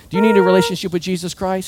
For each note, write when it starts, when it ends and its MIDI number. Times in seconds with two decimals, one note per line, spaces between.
0.15 0.70 70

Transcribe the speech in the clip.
Do you need a relationship with Jesus Christ?